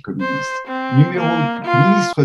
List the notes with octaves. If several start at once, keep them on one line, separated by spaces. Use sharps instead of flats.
C5
C4
A#3
F4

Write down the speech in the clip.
communiste, numéro ministre